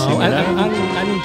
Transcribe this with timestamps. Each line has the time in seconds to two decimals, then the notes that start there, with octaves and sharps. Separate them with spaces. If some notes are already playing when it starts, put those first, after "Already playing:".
Already playing: D#4
0.18 F2 C#3 F3 G#3
0.47 G#2 F3 G#3 F4
0.57 F#4
0.66 F4
0.76 C#2 C#3 F3 F#4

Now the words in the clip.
han- similar. han- han-